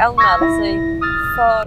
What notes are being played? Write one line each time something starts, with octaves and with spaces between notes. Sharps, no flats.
C#6 E6 G#6 A#6
E4 A#6
D#6 F6 A6